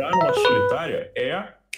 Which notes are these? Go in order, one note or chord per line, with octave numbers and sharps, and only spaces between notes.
A#5
E5
B4
G#4
B4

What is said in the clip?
tirar numa solitária é